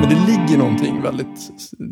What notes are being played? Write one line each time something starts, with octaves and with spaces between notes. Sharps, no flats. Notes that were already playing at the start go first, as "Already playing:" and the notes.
Already playing: C3 F#3 A3
D3 G3 A#3